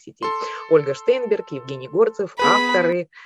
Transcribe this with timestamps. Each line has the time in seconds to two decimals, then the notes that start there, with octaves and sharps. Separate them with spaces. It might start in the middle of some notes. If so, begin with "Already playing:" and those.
0.23 A4 C6
2.39 B3 G#4 B4 B5